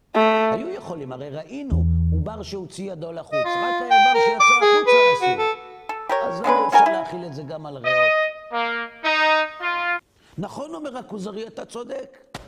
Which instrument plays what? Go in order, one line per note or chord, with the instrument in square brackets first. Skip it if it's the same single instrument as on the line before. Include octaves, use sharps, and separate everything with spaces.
[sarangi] A3
[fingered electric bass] E2
[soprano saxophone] D#5
F4
G5
A#4
D6
G#4
B4
F#4
A4
[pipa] A4
G4 A#4 C#5
D3 G#3 C#4 B4
C#4 F#4 A#4 G#5
E4
[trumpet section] D#5
A#3
D#4
F4